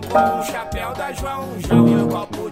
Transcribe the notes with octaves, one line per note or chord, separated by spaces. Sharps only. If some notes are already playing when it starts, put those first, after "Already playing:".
D#5 G5 D#6 F6
A#2 D#3 E3 A#3